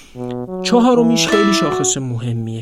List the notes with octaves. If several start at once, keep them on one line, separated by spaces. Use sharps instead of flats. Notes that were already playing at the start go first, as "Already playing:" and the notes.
B2
F#3
E3
E4 D5 E5
F#4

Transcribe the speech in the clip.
چهارمیش خیلی شاخص مهمیه.